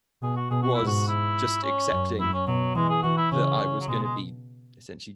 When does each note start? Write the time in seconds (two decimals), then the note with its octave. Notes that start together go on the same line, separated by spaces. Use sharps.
0.22 B2 G#4
0.36 F#4
0.51 B2 G#4
0.63 F#4
0.74 E4
0.80 G#2
0.87 F#4
1.08 E4
1.63 C#4
1.92 F#2
2.20 F#2 E4
2.33 C#4
2.47 B2 F#3
2.75 E3 G#3
2.89 G#4
3.03 E3 F#4
3.17 E4
3.32 C#3 C#4
3.59 C#3
3.81 F#3
3.88 B2 G#3
4.03 G#3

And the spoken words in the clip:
was just accepting that I was going to be essentially